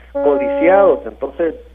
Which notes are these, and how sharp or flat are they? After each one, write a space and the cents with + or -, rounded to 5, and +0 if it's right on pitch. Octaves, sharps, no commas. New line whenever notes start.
C#4 +25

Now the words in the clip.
codiciados, entonces